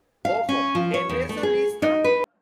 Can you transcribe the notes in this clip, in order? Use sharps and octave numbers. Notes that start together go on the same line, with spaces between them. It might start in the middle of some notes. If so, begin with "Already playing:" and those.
F5
C#4
F3
C#5
E2
A3
G#4
D#4
B4